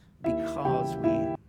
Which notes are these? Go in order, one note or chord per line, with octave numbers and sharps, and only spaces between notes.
D#2 E4 E5
C#3 E3 G3 G4 G5
D#2 E4 E5